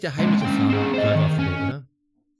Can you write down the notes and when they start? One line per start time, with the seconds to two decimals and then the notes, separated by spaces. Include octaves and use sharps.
0.18 D3 G#3
0.42 C#4 G5
0.69 C4 G#4
0.94 C5 D#5
1.15 D#3
1.39 C#4